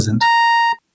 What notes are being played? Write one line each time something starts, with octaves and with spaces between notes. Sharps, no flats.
A#5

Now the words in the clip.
sind?